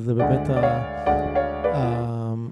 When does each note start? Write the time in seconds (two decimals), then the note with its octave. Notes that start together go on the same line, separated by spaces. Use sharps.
0.19 D2 D3 G#3 D5 F#5
0.56 D5
0.63 C#5 F5
1.06 D2 D3 G#3 D5 F#5
1.35 C#5 F5
1.64 B4 D5
1.82 F4